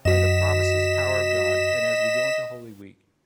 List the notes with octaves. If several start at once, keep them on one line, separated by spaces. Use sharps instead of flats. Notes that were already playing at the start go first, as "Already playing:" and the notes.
F#2 F#4 D#5 B6 E7